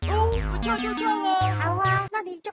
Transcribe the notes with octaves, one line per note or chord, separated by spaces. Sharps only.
E2
G#1
A#3
B3
D#4
G#2
B2